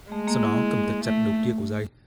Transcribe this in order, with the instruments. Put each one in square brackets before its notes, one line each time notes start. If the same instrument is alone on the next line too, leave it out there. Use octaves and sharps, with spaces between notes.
[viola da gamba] G#3 [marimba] A3
[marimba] A#3
E4
[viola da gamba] A3